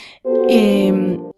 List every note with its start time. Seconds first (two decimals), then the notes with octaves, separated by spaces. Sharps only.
0.25 B3 F#4 G4 A4 C5
0.72 G2 A#2 F3 A#3 D4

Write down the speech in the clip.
Eh,